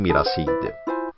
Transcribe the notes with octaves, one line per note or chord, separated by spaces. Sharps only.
E4 G#4 A5
C5 F#5
E4 B4 D5
E5
E4 F4 C5 G#5